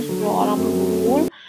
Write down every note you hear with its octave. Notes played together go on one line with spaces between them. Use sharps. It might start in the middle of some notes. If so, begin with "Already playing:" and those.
Already playing: D3
F#3
A3
C4
F#2
F#3
A3
C4